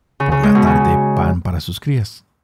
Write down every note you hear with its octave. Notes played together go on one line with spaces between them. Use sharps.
C#3
C#3
G#3
B2
C#3